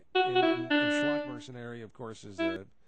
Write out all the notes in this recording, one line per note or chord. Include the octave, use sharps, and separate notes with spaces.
F#4
F#4
E4
D4
E4